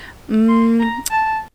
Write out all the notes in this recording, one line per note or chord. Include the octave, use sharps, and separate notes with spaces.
C6
A#5
A5